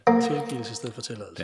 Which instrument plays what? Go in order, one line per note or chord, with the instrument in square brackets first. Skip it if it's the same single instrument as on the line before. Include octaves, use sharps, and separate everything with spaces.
[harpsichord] A#3